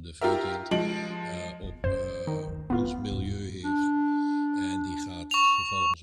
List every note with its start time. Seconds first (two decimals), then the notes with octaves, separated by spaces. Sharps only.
0.21 F4 G4 A#4 E5
0.71 F3 G#3 D7 F#7
1.63 B3
1.84 F#2 C5
2.27 D#3
2.48 D2
2.70 G#3 A3 B3 F4
3.11 D#2 G#2
3.64 D4
5.31 C#6 F7